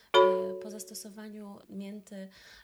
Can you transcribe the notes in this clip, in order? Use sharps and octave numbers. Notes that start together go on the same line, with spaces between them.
F#4 A4 C#5 B5